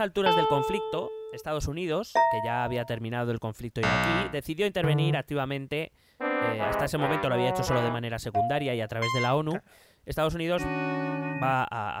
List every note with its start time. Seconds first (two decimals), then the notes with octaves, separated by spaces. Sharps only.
0.26 A4
2.15 E5 A#5
3.83 B1
4.84 D3
6.21 B3 C4 D4
6.58 C3 E3 G#3
6.98 G2
7.28 F#3
7.67 D#2 E3 B4
8.35 F5
9.02 C6
10.58 D#3 C#4 D4 F#4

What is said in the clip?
alturas del conflicto, Estados Unidos, que ya había terminado el conflicto iraquí, decidió intervenir activamente. eh, hasta ese momento lo había hecho solo de manera secundaria y a través de la ONU. Estados Unidos va a,